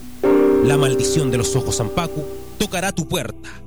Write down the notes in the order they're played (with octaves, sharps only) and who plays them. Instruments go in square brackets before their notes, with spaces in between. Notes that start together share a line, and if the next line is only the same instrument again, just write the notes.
[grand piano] C4 D4 A#4 [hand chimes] G4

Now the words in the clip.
la maldición de los ojos Zampacu tocará tu puerta